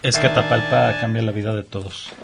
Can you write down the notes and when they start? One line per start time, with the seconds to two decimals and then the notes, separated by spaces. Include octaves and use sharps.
0.14 D#3 D4 E5 G#5 A5 C7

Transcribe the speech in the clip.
Es que Tapalpa cambia la vida de todos.